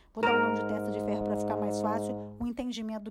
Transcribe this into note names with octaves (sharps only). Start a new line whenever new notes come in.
G#2 A#4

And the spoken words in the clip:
Vou dar um nome de testa de ferro para ficar mais fácil o entendimento do